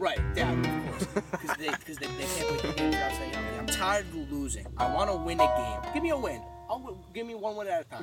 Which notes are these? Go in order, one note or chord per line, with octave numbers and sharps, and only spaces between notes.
G2
D#2 B2 E3
D#3 A#4
F#4
F#3
A#4
D5
D#3
G4
E4
A3
D4
E4 F#5 C#6
D#5 F#5 B5 C#6
F4 A#5